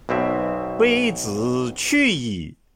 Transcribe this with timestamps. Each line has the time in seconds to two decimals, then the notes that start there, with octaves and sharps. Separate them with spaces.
0.09 B1 B2 C4 E5